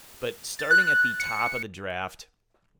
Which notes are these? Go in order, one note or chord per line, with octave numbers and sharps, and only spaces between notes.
A6
F#6
C#7